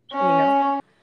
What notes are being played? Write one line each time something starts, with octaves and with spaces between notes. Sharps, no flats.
C#4